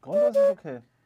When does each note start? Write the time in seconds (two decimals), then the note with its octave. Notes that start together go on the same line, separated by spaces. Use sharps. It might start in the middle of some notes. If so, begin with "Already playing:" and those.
0.13 D5
0.35 C#5